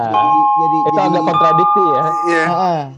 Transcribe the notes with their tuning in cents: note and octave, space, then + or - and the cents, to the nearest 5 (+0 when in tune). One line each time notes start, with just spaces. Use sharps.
G#5 +0 C6 +40
G#5 +0 D6 +45